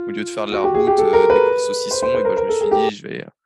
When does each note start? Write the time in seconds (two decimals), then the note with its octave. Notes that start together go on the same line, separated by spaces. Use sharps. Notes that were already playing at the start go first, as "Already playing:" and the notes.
Already playing: F4
0.52 F#4
0.64 G4
0.75 G#4
0.87 G4
0.98 A4
1.13 A#4
1.30 B4
1.91 C5
2.02 C5
2.15 B4
2.25 A#4
2.37 A#4
2.49 A4
2.61 G#4
2.71 G4